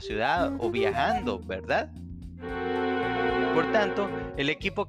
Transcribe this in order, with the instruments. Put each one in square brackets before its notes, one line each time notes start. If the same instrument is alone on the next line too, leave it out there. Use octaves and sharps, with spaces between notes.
[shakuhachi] G4
G#5
C#4
F4
G4
F5
F#5
B3
[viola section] C4 F#4 A4 A#4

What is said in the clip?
ciudad o viajando, ¿verdad? Por tanto, el equipo